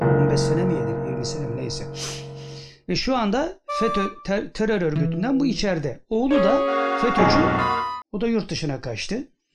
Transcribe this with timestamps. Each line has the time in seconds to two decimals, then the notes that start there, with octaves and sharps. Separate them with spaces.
0.01 F#1 C#2
3.69 D5
4.96 E3
6.31 G#2 C#4 G#4 C#5
6.67 A#3 F#4 F5
7.18 B1 F2 G#2 G#4 D#5
7.59 B5 C6 D#6 A6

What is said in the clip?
15 sene mi yedi, 20 sene mi neyse. Ve şu anda FETÖ ter- terör örgütünden bu içeride. Oğlu da FETÖ'cü. O da yurt dışına kaçtı.